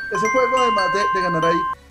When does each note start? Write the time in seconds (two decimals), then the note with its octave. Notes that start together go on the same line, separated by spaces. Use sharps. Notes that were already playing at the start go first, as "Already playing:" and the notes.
Already playing: G6
0.15 C6
0.25 C7
0.36 C6
0.57 C6 F7
0.78 G6
1.01 C6
1.21 G6
1.43 C6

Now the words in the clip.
Ese juego, además de, de ganar ahí,